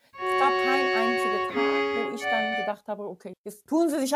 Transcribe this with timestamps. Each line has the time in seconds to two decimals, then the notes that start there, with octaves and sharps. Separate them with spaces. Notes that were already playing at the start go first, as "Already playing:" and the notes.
0.17 F#4 C#5
1.53 C#4 G#4
2.22 D5 F#5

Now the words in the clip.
Es gab keinen einzigen Tag, wo ich dann gedacht habe, okay, jetzt tun sie sich